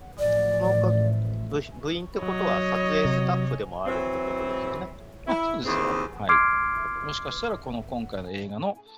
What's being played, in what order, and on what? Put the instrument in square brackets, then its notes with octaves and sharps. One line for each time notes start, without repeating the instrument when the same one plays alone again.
[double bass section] A1 F3 [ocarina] D5
[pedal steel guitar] F#3 [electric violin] C#5 D#5
[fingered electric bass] C3
[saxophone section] E3 F#3 C4
E4
D#2 G#2 C#3 E3 C4
[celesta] C6 D6 F6 G#6 C7 D7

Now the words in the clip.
その他部部員ってことは撮影スタッフでもあるってことですよね？まあ、そうですよ。はい。ちょっともしかしたら、この今回の映画の